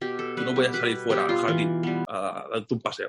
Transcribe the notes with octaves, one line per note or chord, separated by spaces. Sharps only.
B2 G4
A4
G3 B3 B4
G4
B2 B4
G3 B3 G4
F4
E3
G3 B3